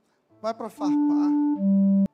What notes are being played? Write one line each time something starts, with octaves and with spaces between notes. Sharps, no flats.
D4
G3